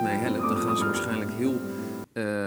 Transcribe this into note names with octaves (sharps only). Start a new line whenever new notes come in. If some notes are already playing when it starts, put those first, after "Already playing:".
Already playing: F3 G5
G2
C4
D#6
A3 D6
D#6
F3
D#6
G2 F6
G3 F6
A2
A2
C4
G3
A2